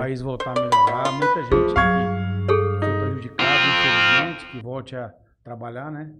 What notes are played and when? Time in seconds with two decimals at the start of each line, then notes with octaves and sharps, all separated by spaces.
0.40 C5
0.56 D5
0.72 B5
0.87 B2
1.05 F4
1.22 B4
1.52 F3 A3 G#4
1.76 G2 F#3 F5 C#6 G#6
2.48 G#4 A4 C#5
2.82 D#4
3.40 C4 F4